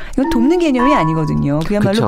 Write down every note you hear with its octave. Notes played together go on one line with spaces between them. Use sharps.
E4
D#5 B5 C#6